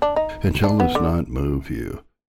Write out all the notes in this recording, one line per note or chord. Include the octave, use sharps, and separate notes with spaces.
D4
D#4
D4
B3
D3